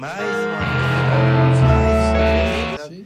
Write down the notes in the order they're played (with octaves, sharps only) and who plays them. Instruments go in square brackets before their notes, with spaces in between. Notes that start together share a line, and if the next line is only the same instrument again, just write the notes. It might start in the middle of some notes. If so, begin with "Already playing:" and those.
[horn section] G#2 A#3 F5
[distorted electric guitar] F2 C3
[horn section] A2
[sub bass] D2 [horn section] A2 F#3 E5
[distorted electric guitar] G4 C#5